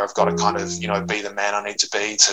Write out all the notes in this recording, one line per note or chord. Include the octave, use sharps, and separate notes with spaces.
F2 G#4
F2 F4
F2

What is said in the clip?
I've got to kind of, you know, be the man I need to be to